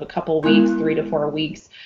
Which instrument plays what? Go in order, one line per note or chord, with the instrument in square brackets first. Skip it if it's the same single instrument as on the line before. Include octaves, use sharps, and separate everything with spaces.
[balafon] G#3 B3 E4 A#4